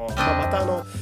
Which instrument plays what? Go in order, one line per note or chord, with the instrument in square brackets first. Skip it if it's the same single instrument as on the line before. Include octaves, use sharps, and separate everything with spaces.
[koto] G3 C4 D4 D#5